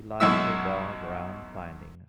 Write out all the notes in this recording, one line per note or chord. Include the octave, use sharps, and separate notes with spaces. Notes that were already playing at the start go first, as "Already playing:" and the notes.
B1 F#2 G#3 E4 E6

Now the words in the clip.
life revolved around finding